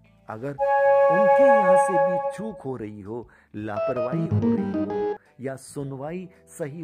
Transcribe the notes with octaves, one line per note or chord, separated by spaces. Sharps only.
C#5 G#5
E5
D#5
E3
G#2
A#3
G3
D#4
G#4